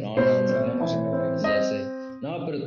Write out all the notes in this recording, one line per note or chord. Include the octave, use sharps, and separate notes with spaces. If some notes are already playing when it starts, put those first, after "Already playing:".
B2 C5
C4
E3
C4
C4 D#5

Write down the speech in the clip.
no, no, no. Se van a emocionar varios. Ya sé. No, pero